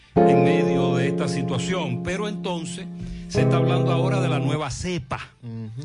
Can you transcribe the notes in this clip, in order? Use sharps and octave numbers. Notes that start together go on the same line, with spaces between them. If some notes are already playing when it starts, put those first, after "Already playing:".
F3 G#3 C#4 F4 A4
C3 E3 G#3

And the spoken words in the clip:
en medio de esta situación. Pero entonces se está hablando ahora de la nueva cepa.